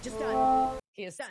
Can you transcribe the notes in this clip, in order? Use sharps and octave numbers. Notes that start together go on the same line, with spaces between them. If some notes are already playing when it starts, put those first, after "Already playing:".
A3
C4